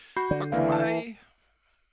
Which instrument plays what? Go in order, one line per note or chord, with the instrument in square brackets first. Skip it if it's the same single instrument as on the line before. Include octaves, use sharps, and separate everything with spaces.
[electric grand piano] F#4 G6 C7 [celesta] B5
[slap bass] D3 [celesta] D5
[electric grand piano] C#2 A#3 A#4 [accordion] E3 [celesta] F5
[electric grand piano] A5